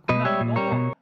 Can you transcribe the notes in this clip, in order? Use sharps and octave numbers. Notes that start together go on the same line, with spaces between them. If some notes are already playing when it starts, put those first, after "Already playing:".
B2 B4 D#5
G3 C#5 E5
A#2
G3 A#4 C#5
B2